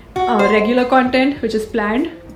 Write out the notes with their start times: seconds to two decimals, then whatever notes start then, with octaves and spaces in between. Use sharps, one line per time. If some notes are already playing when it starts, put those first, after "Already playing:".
0.16 F#4
0.39 C5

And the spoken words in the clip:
uh, regular content, which is planned,